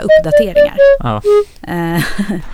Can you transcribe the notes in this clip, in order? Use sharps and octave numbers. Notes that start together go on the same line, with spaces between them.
D#5
D5
D5
C#5
G#4